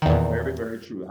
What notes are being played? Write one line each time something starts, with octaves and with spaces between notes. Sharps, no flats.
E2 A#2 D#3